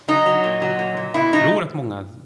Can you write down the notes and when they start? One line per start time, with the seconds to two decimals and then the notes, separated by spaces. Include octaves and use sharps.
0.08 F#3 D#4
0.26 F#3
0.44 A#2
0.62 F#3
0.79 A#2
0.97 A#2
1.14 B2 E4
1.33 F#3 D#4